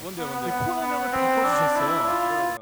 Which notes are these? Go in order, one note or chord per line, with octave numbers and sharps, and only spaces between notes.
B3
B3
B3
C4
D4
E4
F4